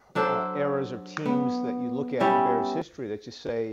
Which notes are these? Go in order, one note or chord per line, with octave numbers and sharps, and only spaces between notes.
F#3 D4 A4 C5
B3
G3 B3 C#4 E4